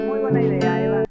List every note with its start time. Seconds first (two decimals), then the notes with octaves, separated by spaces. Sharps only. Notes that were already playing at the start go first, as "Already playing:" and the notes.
Already playing: G#3 A3 C#4 F#4
0.30 C#3 F#3 B3
0.61 A3